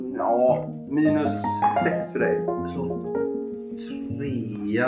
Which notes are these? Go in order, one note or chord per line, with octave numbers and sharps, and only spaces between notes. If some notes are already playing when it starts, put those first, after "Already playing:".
C#4
F5
A#3
D#3 D#5
A#3
A#3
G#2 D#5
G#2 F5
G#2 A#5
G#3 G#5
F3 F5
D#5
F3
F3 G#4
F3
F4
F2
F3 G#4
F4
A#3
G#4
C#4 G#4 A#4
A#3
A#3
A#3
C#4
A#2
A#2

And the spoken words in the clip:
ja, minus 6 för dig. En trea,